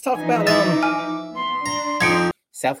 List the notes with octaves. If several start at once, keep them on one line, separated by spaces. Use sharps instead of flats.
E3 F3 D#4 G#5
E5 D6 A6
G#5 F6
B3 C6
D4 A#5
F2 F3 D#4 G#6 C#7 D7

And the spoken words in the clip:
talk about um South